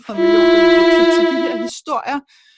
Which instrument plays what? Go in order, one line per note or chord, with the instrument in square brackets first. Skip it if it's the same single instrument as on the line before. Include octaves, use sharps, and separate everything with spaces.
[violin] E4 [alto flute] F4